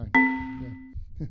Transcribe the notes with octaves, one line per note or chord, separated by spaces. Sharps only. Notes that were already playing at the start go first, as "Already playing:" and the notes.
C4